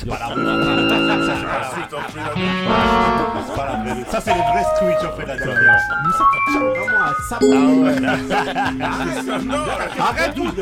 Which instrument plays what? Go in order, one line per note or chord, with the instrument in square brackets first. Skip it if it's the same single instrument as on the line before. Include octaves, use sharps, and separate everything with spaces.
[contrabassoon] A1 [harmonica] E6 F6
[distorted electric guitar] F#3
[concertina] A3 A#3
[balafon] A3
E5 F5 A#5
[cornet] D#5
[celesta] G#6
G6
G#5
F6
E6
C#6
D7
D4
C5
C7
F#6
D#6
[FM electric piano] C4 G#4